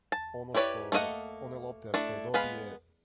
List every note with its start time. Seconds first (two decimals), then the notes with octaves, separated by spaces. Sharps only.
0.12 A5
0.54 E4 G4 B4 C#5 D5
0.92 A3 A#3 E4 D#5 F#5
1.94 A3 D4 E4
2.34 G#3 B3 B4 F5 B5